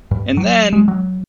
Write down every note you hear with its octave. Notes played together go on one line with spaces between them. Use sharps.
G2
F#3
G#3
F#3